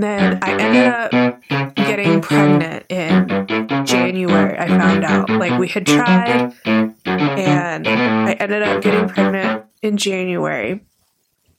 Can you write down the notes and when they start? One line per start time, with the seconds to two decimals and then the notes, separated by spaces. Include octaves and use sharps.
0.20 F#2
0.47 G2
0.62 A2
0.73 B2
1.13 B2
1.52 C#3
1.78 C#3
2.05 E3
2.31 D3
3.10 F#2
3.30 G2
3.50 A2
3.71 C#3
3.89 B2
4.29 G2
4.69 F#2
4.83 F#2
4.89 G2
5.09 G2
5.29 A2
5.49 B2
5.88 D3
6.07 F#3
6.28 B2
6.67 A2
7.07 F#2
7.20 D3
7.26 C#3
7.46 D3
7.86 A2
7.96 B2
8.06 A2
8.66 G2
8.85 G2
8.92 F#2
9.18 G2
9.44 A2